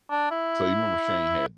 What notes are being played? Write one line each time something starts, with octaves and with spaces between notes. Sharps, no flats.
D4
E4